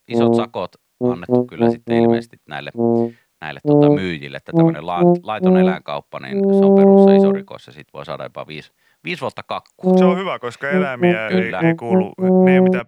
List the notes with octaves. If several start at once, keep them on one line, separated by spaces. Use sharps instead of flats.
A#2
B2
B2
A#2
A#2
A#2
D3
E3
F3
F#3
G3
F#3
F#3
F3
F#3
E3
F#3
F#3